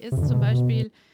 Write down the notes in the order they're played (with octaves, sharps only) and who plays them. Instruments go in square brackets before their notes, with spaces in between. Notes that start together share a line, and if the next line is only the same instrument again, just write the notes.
[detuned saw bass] C3
F2
D3
B2